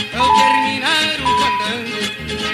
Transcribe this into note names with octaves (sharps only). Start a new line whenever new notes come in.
B5
A5
B5